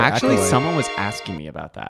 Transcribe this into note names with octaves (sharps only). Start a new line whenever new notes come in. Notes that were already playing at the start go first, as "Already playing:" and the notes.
D#4 F#4 G#4 A#4 D#5 F5 C#6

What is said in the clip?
Actually, acolyte. someone was asking me about that.